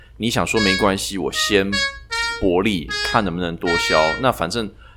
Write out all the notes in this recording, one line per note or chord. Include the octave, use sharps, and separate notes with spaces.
C#5
D#5
C#5
A#4
G#4
A#4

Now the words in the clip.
你想说没关系，我先薄利，看能不能多销。那反正